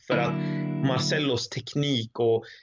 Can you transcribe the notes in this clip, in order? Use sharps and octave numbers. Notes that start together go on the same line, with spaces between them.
D3 F#3 A#3 D4 E4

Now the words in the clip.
För att Marcellos teknik och